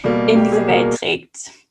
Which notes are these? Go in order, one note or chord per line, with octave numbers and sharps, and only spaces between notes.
B2 G3 A#3
G4
G#4
B2 G3 A#3 A#4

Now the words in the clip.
in diese Welt trägt.